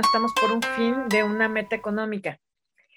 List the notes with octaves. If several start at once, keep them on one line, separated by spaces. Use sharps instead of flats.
C#6
C5
C4
B5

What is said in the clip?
estamos por un fin de una meta económica.